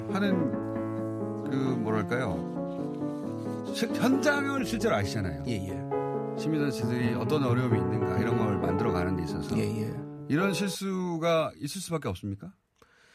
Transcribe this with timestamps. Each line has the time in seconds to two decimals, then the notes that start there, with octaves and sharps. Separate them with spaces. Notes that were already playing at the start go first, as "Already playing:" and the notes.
Already playing: A2
0.09 G#3
0.24 C#4
0.31 A2 B3
0.40 C#4
0.53 A2
0.76 A2
0.98 A2
1.20 G#3
1.44 D3
1.65 F3
1.88 F3
2.11 D3
2.24 C#4
2.32 F3 B3
2.55 F3 C#4
2.78 D3 B3
3.00 D3 B3 D4
3.23 A2 B3
3.45 G#3 B3
3.67 G#3 C#4
3.89 A2 B3 D4
4.12 G#3 F#4 A4
4.35 A2
4.58 A2
4.80 G#3
5.03 C#3
5.24 C#3
5.46 C#3
5.69 C#3
5.91 C#3 G#4 B4
6.14 A3
6.37 A3
6.60 A3
6.82 B2
7.05 B2
7.26 G#3
7.48 B2
7.71 B2 F#4 A4
7.94 B2
8.01 F#4 A4
8.17 B2
8.31 F#4 A4
8.38 G#3
8.61 D3 B4
8.69 A4
8.78 G#4
8.84 D3 F#4 A4
9.06 D3
9.29 G#3
9.51 G#3
9.73 D3
9.95 D3
10.18 D3
10.40 F#3 G#4 B4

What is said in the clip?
하는 그 뭐랄까요 시- 현장을 실제로 아시잖아요. 예, 예. 시민단체들이 어떤 어려움이 있는가 이런 걸 만들어 가는 데 있어서 음. 예, 예. 이런 실수가 있을 수밖에 없습니까?